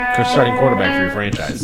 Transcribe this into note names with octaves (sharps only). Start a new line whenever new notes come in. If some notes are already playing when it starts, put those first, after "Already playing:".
Already playing: B3
C#4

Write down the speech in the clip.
starting quarterback for your franchise.